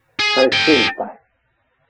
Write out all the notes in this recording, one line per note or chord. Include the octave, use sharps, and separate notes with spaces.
G#4
A4 G5